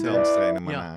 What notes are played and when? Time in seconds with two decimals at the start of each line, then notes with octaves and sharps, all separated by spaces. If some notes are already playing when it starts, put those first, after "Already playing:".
Already playing: E4
0.13 B4 D5 E5